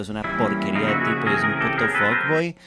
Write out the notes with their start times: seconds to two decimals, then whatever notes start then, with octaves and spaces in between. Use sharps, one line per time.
0.24 E3 G3 A#3 C#4 E4
0.75 C#3 F3 A#3 D#4 F4
0.88 E4 F#4
1.01 F#4 G#4
1.26 C#3 E3 A3 C4 G#4 A#4
1.44 G#4 A#4
1.60 G4 A4
1.78 F#3 B3 G#4 A#4
1.95 A4 B4
2.11 A#4 C5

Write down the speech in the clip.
Es una porquería de tipo y es un puto fuckboy.